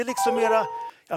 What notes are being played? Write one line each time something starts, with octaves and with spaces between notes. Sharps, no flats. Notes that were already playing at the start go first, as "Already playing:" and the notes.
B5
G5
B4
A4
A#5